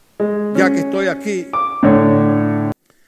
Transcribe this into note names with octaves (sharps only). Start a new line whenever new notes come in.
G#3
C#4
D6
A2 D3 C#5